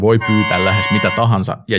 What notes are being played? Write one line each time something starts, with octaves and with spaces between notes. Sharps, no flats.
C#5 F#5 A#5 C6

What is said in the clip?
voi pyytää lähes mitä tahansa ja